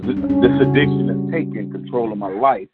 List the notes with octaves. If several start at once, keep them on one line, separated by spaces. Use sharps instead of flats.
G3 D4
C#4
G3
C#4
C#3 C#4
E4
C#3 F#4
F#4
G3 C#4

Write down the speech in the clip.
this addiction has taken control of my life.